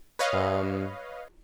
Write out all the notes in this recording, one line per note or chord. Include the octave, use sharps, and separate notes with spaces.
B4 C#5 D#5 F5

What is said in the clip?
Ähm,